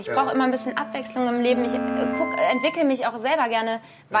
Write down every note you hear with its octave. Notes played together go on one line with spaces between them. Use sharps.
A4
A3
A#3
F2
C6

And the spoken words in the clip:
Ich ja. brauche immer ein bisschen Abwechslung im Leben. Ich äh, guck, entwickle mich auch selber gerne ja.